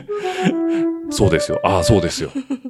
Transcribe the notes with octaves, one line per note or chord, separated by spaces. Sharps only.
G#4
F#4
F#4
E4
D4
C#5
D5
D5
D5
D5